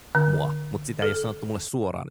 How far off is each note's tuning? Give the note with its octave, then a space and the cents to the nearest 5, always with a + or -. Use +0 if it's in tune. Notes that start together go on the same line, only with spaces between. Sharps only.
D3 +20
A4 -15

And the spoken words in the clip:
mua, mutta sitä ei ole sanottu mulle suoraan.